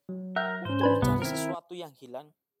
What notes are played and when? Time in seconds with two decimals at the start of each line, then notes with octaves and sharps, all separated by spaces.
0.09 F#3
0.36 A#4 E5 F#5 G5
0.65 G#2 C#4 C5
0.81 D4 B4 G#5
1.02 C2 G2 B3 B5
1.22 D#3 C4 E4 A#4